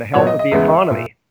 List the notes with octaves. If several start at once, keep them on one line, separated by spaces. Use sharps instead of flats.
A#2 F#3 B3 C#5
D#5
D#5
E2 C#3 G#3 B3 E5
A#2